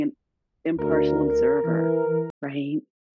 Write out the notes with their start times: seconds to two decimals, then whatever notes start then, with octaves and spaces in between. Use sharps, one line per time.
0.79 D2 A#4
1.64 E3